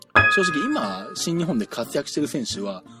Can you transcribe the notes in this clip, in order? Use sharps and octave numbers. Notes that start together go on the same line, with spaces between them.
D#6 G#6 D#7